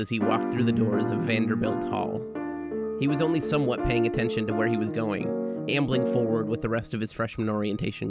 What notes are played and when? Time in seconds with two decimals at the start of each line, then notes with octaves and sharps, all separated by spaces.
0.21 G3 B3 D4 F4
0.56 A#2
0.92 G3 B3 D4 F4
1.28 A#2
1.64 G3 B3 D4 F4
1.99 A3
2.35 D4 F4
2.71 A3
3.07 D4 F4
3.42 A3
3.78 D4 F4
4.13 A3
4.49 D4 F4
4.86 D#3
5.20 F#3 A#3 C#4
5.56 D#3
5.92 F#3 A#3 C#4
6.28 D#3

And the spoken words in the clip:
as he walked through the doors of Vanderbilt Hall. He was only somewhat paying attention to where he was going, ambling forward with the rest of his freshman orientation